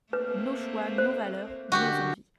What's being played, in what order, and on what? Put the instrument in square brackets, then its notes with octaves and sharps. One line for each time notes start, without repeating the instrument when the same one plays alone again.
[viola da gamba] A3 A#3 C4 [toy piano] B4
[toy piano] C5
[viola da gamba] D3 [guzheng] F#4 G4 G5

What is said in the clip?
nos choix, nos valeurs, nos envies.